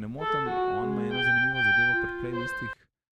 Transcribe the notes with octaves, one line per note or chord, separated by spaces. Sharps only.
A4
F#4
G#3
G5
G5
F4
C5